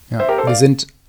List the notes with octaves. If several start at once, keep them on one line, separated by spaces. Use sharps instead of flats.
C5 E5
G4 A#4
A4 C5
D5 F5